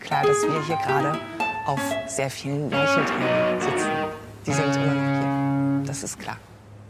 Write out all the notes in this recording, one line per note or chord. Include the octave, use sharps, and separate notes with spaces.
G5
G#4
D#4
F4
G5
G4
D#4
E4
A5
C#4
E5
C#4
B2 G3
F#3 D#4
D#2 F#4
D#3
C#3 C#4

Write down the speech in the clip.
klar, dass wir hier gerade auf sehr vielen Leichenteilen sitzen. Mhm. Die sind immer noch hier. Das ist klar.